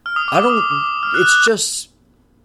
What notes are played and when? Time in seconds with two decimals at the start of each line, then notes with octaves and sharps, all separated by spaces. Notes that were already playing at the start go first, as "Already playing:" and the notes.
0.06 F6
0.16 D#6
0.28 D6
0.38 D#6
0.50 D#6
0.71 D6
1.03 F6
1.14 F#6
1.25 F#6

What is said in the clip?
I don't. It's just